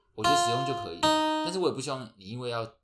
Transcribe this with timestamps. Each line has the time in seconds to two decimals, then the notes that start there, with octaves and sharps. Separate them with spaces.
0.24 F4
1.03 D#4